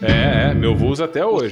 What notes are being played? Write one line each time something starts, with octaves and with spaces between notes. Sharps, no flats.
G1 C#2 F#2 A#2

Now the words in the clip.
é, é, meu avô usa até O hoje.